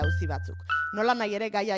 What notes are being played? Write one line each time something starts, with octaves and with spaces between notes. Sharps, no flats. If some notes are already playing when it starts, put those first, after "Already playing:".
F2 G6
E6 F#6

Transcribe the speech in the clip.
auzi batzuk. Nola nahi ere gaia